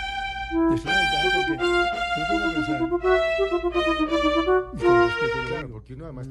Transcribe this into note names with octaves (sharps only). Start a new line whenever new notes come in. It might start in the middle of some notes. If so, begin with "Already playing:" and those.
Already playing: G5
E4
G5
F#4
F#4
E4
F4 F5
F5
E4
E4
D#4
D#4
E4
F4
F#4 E5
G4
F4
F4
F4 D#5
E4
D#4
E4 D5
D#4
E4
F#4
F4 A#4